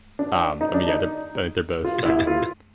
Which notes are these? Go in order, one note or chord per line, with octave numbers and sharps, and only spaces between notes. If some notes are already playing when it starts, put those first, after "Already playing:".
D4
D#4
D4
D#4
F4
E4
F4